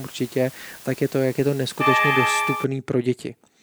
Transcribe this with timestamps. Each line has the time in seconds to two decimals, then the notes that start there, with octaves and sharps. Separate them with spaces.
1.80 G#4 D#5 A5 D6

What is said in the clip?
určitě, tak je to, jak je to neskutečně dostupný pro děti.